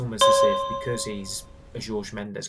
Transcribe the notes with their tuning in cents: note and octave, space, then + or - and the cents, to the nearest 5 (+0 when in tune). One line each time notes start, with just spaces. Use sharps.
C#5 -15 C6 +0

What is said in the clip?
almost as if because he's a George Mendes